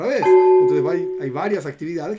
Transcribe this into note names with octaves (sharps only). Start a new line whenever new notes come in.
F#4 C#5 A5